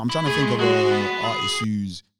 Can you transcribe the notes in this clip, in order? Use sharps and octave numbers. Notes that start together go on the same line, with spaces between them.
E4
A3 G#4
G#3
G#3 F#4
B3
G#4